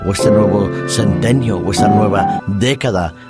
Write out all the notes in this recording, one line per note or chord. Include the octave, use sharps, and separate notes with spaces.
C#3 F3 A3 C4 C5
F2 D3 F3 A#3 D4
G2 D#3 G3 A#3 C#4 F#5
G5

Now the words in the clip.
o este nuevo centenio o esta nueva década